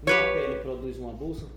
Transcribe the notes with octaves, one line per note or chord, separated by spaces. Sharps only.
G4 B4 C#5